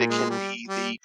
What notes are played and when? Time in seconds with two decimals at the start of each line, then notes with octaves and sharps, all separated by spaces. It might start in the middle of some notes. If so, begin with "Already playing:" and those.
Already playing: A#2
0.10 G#3
0.30 G3
0.67 G3